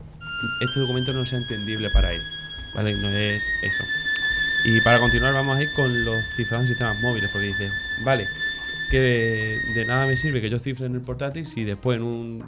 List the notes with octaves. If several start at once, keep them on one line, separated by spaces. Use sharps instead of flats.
F6
G6
G#6
G#6
A#6
A6
A6
A6
A6
A6
A6
A#6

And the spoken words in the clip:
este documento no sea entendible para él. ¿Vale? No es eso. Y para continuar vamos a ir con los cifrados en sistemas móviles, porque dices, vale, que de, nada me sirve que yo cifre en el portátil si después en un